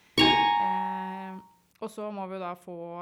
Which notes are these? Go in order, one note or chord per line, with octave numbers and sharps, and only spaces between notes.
G#5 A#5 C#6